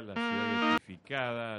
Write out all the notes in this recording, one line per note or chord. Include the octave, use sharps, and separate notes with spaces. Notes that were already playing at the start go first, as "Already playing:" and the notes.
A#3
D#4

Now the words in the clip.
la ciudad getificada,